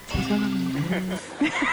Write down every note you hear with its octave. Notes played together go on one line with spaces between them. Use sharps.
C3
F#3